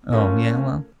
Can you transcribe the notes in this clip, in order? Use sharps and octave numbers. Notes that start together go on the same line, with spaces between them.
A3 C#4 F4 A#4 C#5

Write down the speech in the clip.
Oh yeah, well,